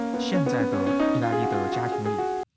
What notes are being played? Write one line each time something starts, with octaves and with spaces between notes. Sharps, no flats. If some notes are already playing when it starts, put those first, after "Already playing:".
Already playing: A#3 C#4
B3
C#4
B3
B3
C#4
C#4
D#4
F4
G#4
F#4
F4
F#4
G#4
G#4
F#4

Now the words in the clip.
现在的意大利的家庭里。